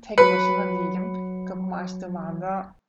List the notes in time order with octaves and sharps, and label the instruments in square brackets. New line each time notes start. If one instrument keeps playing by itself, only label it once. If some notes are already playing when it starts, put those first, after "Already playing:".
[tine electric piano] F#3 C#7 [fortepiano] B4